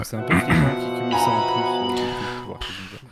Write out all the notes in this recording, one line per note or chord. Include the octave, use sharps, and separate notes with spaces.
B2 F3 E5 F#5
G#5 A#5 B5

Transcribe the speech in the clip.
Donc, C'est un peu flippant qu'ils cumulent ça en plus euh, de tout le pouvoir qu'ils ont déjà.